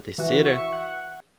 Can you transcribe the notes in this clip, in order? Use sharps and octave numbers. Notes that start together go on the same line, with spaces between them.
E3 F#4
E5 C#6
F#5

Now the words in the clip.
terceira?